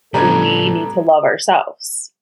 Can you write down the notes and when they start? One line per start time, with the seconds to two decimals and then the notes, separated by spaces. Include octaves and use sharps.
0.14 A2 C#3 G3 B3 D4 A4 A#5 G#6